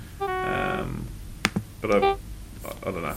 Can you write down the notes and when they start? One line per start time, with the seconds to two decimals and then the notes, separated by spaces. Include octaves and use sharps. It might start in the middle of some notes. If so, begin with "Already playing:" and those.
0.21 G4
0.28 F#4
2.02 G4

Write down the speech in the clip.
um, but I, I don't know.